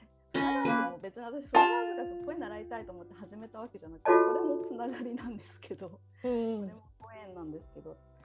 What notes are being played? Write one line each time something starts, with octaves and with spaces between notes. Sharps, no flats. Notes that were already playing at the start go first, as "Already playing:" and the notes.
C#4 D#5 B5
A#3 B4
F4 A5
F4 F#4 A4 C#5 D#5 A5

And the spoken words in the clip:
フラダンスも別に私フラダンスがすっごい習いたいと思って始めたわけじゃなくてこれもつながりなんですけどうん。これもご縁なんですけど、